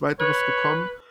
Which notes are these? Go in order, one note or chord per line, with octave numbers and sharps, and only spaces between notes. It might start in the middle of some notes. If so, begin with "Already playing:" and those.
B4 C#5